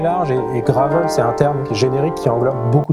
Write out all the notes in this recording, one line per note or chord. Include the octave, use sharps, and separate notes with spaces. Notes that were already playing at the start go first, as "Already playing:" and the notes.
Already playing: G3 C5
D3
D3 A#4
G3 D4
D#4
G3 F4
G4
D3 A4
D3
G3
F3
A#2
A3